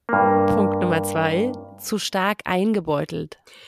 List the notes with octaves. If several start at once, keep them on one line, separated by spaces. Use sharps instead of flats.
G2 A#3